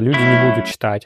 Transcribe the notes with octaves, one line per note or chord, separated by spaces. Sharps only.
F#3 A3 C#4 E4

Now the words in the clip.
люди не будут читать.